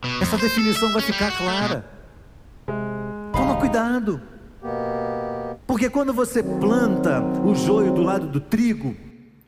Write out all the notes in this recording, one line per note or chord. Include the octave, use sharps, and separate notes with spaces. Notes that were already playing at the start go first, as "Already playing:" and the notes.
B2
F2
C5
A4
E5
C#4
G3
F#4
A3
B2
C3 G#3
D#1 C2 C#3 D#4 G4 F5 B5
B2 A#3 B3 G4
D#3 F#3 C4